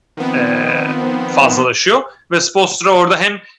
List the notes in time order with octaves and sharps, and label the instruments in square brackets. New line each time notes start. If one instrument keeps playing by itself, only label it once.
[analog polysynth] D#3 F3 B3 C4